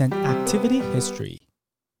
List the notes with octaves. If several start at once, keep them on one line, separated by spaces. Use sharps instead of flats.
G3 G4
C3
B3
B3
G3
B3